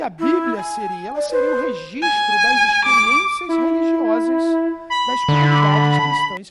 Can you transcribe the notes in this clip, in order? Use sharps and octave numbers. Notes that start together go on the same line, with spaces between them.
E4
G#5
D5
B4 C5
G#5
D6
E4
B5
D3